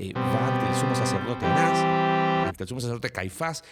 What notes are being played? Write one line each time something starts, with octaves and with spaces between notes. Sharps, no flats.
B2 G3 C4
E3 G3 C4 G4